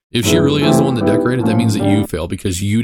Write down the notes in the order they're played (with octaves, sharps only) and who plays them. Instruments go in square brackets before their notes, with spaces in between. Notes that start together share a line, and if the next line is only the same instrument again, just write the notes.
[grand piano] F#2 D#3 G#3 B3 E4
E3 A3 C4 E4 G4
D#3 G3 B3 E4 G4
A2 F3 A#3 C#4 F4
D3 G3 A#3